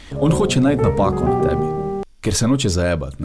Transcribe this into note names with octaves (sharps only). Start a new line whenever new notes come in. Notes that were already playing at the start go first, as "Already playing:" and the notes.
C#2 D5
F#3 C5
B2
C#2
A4
C#2 A#4
F#3
G#4
B2
G4
D#2 G4
D#2
G3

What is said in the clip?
on hoče najti napako na tebi, ker se noče zajebati.